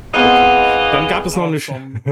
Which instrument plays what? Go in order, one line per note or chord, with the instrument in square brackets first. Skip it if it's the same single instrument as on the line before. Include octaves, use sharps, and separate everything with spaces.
[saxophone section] E3 D#5 F5 [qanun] G#3 B3 C4